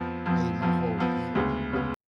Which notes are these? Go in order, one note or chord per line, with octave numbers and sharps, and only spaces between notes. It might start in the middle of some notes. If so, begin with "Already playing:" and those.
Already playing: F2 F3 B3
F2 F3 B3
F2 F3 B3
F2 F3 B3
D2 C#3 G#3 B3
C#3 G#3 B3